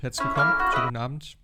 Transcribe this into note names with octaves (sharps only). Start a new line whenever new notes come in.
C#4 E4
A#3 E4 F6
F#4
E4 F#4 B4 D#5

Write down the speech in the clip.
Herzlich willkommen, schönen guten Abend.